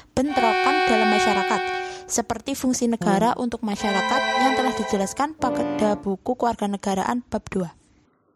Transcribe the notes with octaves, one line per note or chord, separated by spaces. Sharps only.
F#4 G5
F3
A3 C5 G5 B5 B6
G2 C#3 F3 B3 D4